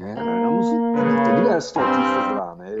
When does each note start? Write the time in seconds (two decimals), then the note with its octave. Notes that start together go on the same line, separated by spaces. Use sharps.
0.17 A#3
0.94 C#3 B4
1.76 G2 G3 C4 G#5 F6 G6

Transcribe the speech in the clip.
né? Éramos, tinha diversos flautistas lá, né?